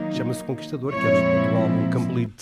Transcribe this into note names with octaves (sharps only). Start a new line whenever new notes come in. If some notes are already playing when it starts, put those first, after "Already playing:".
Already playing: D#3 F#3 A#3 D#4
A#2 F3 G#3 C4 E4 C#5